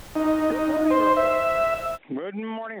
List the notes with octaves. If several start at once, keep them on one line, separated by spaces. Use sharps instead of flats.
D#4
C5
E5